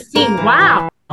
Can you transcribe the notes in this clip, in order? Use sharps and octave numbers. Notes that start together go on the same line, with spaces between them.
A#3 A#4
E3
E3